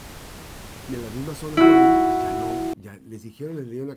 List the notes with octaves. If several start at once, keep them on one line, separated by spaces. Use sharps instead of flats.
E4 F#4